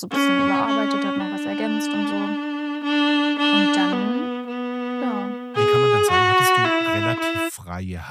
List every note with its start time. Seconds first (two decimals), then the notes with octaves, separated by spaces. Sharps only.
0.12 C#4
0.67 C#4
1.21 D4
2.84 D4
3.39 D4
3.93 B3
4.47 B3
5.56 G#4
6.10 F#4
6.65 E4
7.19 E4